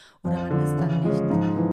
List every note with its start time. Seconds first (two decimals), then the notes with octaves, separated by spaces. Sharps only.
0.25 F2 F3
0.50 D3 F3
0.77 C#3 E3
1.04 F3 G#3 C#4
1.29 G#2 F3
1.56 E3